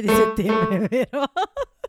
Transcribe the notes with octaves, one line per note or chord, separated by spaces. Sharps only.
A3
A3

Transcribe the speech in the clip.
di settembre, vero?